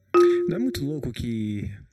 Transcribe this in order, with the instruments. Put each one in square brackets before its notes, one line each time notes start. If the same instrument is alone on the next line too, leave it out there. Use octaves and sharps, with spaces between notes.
[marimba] F4